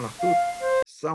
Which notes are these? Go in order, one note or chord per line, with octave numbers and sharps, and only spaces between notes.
F5
C5